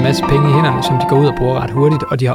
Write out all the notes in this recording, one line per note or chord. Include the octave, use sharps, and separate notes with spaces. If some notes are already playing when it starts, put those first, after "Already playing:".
Already playing: G2 F3 C4 E4
A#5 D6
D6
A5 C6
G5 A#5
F5 A5
F5 A5
G5 A#5
A5 C6
C6 E6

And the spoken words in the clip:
masse penge i hænderne, som de går ud og bruger ret hurtigt, og de har